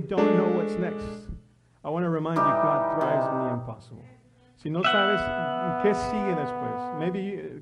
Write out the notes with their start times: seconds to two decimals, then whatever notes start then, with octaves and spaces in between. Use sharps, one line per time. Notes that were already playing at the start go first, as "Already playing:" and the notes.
0.17 G#3 A3 D4
2.36 E3 G3 D#4 G4
3.01 C3
4.84 B3 E5 F#5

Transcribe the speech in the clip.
don't know what's next. I want to remind you, God thrives in the impossible. Si no sabes qué sigue después, maybe